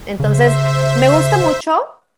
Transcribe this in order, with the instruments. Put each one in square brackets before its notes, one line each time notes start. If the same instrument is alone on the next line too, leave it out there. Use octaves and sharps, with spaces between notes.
[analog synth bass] C#3 [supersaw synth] C5 E5